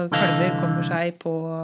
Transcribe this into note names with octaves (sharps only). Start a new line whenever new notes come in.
C2 D3 E3 A4 D#5 F5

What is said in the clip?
kalver kommer seg på,